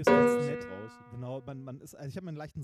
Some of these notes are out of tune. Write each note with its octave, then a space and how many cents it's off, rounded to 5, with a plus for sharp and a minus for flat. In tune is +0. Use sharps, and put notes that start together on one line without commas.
B3 -35